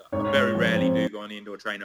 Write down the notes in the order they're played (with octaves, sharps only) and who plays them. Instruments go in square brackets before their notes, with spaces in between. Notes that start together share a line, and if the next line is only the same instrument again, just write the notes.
[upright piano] G#2 C#5
G#3
F3
C4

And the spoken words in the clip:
I very rarely do go on the indoor trainer.